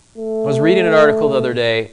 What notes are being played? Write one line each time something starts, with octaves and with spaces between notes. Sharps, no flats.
A3